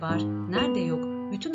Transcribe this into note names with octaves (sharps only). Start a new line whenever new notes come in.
G#2
B3 F7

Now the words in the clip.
var, nerede yok bütün